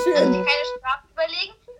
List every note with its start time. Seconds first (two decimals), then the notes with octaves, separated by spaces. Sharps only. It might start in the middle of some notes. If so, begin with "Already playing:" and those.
Already playing: B4
0.16 F#3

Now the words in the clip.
Schön. Also dir keine Strafe überlegen.